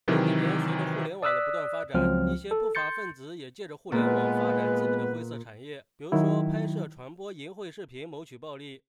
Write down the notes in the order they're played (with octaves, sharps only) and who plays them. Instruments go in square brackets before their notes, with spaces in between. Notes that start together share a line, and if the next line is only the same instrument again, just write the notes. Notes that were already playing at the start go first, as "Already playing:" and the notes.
[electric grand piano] C3 D#3 E3 F#3
[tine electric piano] D5 D#6 E6 F#6 B6
C#2 F3 F#3 C4 F4 F6
A4
C6 G6 A6 C#7
[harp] A#2 [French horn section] G#3 B3 [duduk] B4
[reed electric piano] D#3 F#3 E4